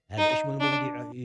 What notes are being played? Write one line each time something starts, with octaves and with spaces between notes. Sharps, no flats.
D#4
D4